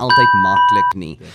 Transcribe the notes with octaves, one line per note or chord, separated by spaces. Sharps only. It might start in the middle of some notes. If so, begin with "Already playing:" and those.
B5 G6
B5